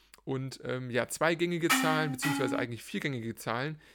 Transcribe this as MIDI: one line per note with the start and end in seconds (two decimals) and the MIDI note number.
1.70 2.13 60
2.23 2.62 61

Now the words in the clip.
Und ähm, ja, zweigängige Zahlen, beziehungsweise eigentlich viergängige Zahlen,